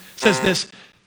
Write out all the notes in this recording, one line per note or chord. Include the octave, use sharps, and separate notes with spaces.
C3